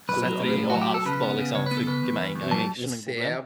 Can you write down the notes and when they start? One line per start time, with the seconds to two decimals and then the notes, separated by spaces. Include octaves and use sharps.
0.09 B1 B4
0.25 F#3
0.42 A2
0.57 A2
0.70 F#3 F#4
0.82 G4
0.90 B1 A4
1.06 C#3 B4
1.23 B3
1.38 C#3
1.55 C#3 C#5
1.66 B3 B4
1.77 A4
1.87 C#3 B4
2.03 E2
2.19 E2
2.35 E2
2.51 F#3 A5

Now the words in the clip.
Det Setter de, og alt bare liksom funker med en gang. Ikke Du noe ser problem.